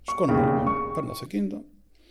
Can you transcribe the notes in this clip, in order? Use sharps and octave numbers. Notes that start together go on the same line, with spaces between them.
C#6
E1 D#2 C#3
C#6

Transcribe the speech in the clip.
Σηκώνομαι λοιπόν, παίρνω το αυτοκίνητο,